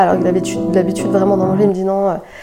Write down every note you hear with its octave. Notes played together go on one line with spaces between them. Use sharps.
B2 G3 C#4 E4
A2 G3 B3 E4
B2 G3 C#4 E4
G2 D3 F#3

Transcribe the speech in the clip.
Alors qu'il avait l'habitude vraiment d'en manger. Il me dit non, euh,